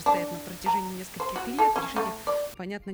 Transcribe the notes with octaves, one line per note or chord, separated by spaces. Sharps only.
D4
A#5
C5
F#4
A4
C#4
A3
D5